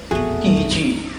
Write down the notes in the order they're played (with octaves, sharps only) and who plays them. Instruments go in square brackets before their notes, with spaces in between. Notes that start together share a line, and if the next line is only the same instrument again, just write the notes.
[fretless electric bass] E1 A#1 F2 [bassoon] A3 [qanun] B3 F#4 [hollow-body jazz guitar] G#4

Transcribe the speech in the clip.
第一句